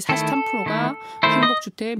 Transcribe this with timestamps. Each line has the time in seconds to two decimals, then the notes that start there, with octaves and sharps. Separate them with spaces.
0.09 D#3 A3 E4 A4
0.66 D#3 A3 E4
1.23 D#3 A3 E4 C5
1.43 D#5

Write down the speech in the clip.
43%가 행복주택,